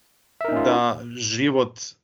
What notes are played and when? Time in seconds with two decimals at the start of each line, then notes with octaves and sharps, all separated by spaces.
0.41 E5
0.45 A#4
0.49 D#4
0.52 C#4
0.56 F4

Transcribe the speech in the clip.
da život